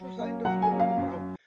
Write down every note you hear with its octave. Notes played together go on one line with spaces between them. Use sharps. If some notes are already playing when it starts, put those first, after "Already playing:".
Already playing: F#3
A#3 C#4
F#3 F#5
G#5
A#3 C#4
F5
F#2